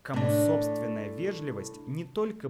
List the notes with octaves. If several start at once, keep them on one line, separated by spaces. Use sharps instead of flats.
A2 D4